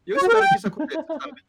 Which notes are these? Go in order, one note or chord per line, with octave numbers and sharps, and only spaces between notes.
C#5
F#4
A#4
A4
G5